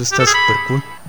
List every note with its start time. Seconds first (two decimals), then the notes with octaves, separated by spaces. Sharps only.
0.12 G4
0.19 A4
0.27 G#4
0.34 B5